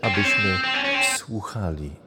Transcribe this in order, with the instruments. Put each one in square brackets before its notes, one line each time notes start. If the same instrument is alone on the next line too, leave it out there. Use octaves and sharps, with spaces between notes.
[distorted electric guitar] C4
C#4
C4
C4
C#4
C#4
C4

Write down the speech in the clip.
abyśmy słuchali